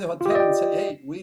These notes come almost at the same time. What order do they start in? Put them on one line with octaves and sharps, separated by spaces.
F4 G4 D#5 D5 G5